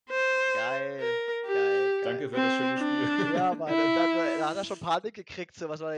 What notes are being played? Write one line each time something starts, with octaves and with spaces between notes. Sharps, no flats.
C5
A#4
G4
C4
D4
E4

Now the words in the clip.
Geil, geil, geil. Danke für das schöne Spiel. Ja, Mann, und dann, äh, da hat er schon Panik gekriegt, so was soll er